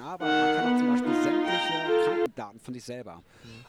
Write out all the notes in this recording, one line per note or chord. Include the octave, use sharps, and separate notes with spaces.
D#3 F#5
B3
D#4 F4
G5 A#5
F4 A4